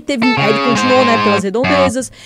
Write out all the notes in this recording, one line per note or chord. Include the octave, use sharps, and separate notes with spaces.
A4
C#3
G#3 C5
F#2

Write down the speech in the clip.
teve... Aí ele continuou, né, pelas redondezas.